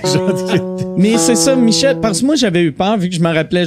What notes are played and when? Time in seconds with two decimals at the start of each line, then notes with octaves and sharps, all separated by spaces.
0.04 F#3
1.14 E3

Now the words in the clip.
des gens qui- Mais c'est ça, Michel, parce que moi, j'avais eu peur, vu que je me rappelais